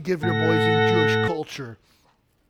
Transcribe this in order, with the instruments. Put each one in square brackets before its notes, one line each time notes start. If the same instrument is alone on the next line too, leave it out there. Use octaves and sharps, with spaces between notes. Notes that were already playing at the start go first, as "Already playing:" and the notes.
[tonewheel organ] A2 F#5 A#6 [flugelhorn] A4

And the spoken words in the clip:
give your boys in Jewish culture.